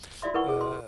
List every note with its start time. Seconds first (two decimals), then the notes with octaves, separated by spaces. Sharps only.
0.22 F4 F#4 D5 E5 C6
0.34 E4 A#4 B4 F#5 C#6
0.49 G#4
0.61 C6